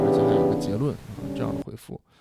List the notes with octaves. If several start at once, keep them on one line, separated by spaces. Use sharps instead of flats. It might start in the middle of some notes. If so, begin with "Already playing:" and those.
Already playing: C#3 E3 B3 D4 G4
D3 G3 C#4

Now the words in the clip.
而且还有个结论啊，这样的回复。